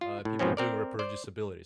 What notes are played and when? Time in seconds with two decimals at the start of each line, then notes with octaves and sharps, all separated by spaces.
0.01 F4
0.25 A2
0.39 G#2 B2 F3 C4 C#4
0.57 C4 A#4 D5
0.99 C5 D5